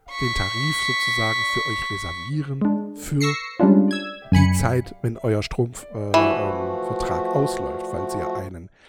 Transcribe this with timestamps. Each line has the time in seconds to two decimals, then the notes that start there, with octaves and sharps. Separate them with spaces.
0.11 C#6 B6
2.61 G#3 D4
3.21 C#6 E6 A#6 C7 C#7
3.60 G3 G#3 C#4 D4 F4
3.91 E6 G#6
4.32 F#2 G#5 B5 C#7
6.14 E3 F3 A3 F#4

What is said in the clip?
den Tarif sozusagen für euch reservieren, für die Zeit, wenn euer Stromvertrag äh, ähm, ausläuft, falls ihr einen